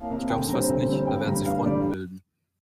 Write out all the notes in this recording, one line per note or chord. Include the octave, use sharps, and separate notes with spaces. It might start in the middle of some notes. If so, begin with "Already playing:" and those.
Already playing: C2 C3 A#3 F5
C3 A#3
D2 G5
D3 G3 C4 A#5
D2
D3 G3 C4
G2 G5
D3 G3 A#5
G2 F5
D3 G3 D5